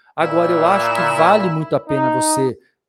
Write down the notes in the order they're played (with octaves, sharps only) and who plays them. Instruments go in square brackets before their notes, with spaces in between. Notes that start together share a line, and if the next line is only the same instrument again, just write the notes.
[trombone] A#2 [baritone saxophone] E4
[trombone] D#4